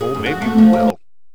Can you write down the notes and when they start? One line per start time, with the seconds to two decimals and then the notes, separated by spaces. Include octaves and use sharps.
0.01 G#4
0.15 F#2
0.26 F#4
0.42 A3
0.58 F3
0.73 A#3